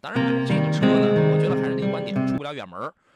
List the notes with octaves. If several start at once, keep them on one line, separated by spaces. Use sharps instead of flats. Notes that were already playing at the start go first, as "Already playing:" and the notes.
C3 A#3
D#3 G3
C3 G#3 C4
D#3 G3
C3
G3
C3